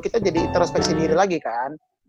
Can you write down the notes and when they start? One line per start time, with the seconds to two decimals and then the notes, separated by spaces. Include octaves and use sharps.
0.22 B2
0.37 E1 F2 C4 C#5 A5
0.64 D3
0.77 D#1 F#3 D#4 A4 F5